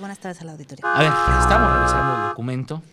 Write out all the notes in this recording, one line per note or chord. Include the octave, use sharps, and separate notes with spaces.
F4 G#4 G#5 D6 F#6 G6
E6
B1